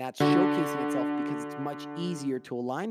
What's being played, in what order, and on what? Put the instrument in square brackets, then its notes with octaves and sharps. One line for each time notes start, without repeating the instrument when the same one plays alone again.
[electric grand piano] D3 F#4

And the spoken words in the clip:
that's showcasing itself because it's much easier to align